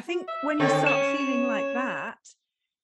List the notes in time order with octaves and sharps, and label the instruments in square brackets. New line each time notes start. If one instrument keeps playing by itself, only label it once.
[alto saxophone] F#4
E5
[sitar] D3 C4 A4 [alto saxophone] C#5
[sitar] C#4 [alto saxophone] C#5 [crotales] E7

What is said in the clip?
think when you start feeling like that,